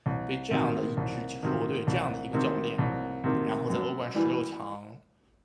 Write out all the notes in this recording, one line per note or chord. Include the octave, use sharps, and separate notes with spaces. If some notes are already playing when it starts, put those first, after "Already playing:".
C2
C3 D#3
C2
C3 D#3
C2
C3 D#3
C2
C3 D#3
F#2
E3 G3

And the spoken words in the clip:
被这样的一支球队这样的一个教练，然后在欧冠十六强